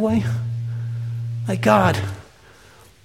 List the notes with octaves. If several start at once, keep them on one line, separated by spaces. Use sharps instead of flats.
G2
A#2
A#2
G2